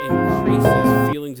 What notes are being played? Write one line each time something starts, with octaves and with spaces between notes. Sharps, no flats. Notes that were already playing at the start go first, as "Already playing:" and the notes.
Already playing: C5
G#2 F3 C4
C2
A#2 G#3 C4
C2 C5
A#2 G#3 C4